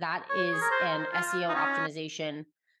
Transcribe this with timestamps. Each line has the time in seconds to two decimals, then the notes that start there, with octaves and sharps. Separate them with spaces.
0.30 C#5
0.53 G#4
0.62 A#4
0.71 C5
1.13 F4
1.49 D#4
1.55 C#4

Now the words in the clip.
That is an SEO optimization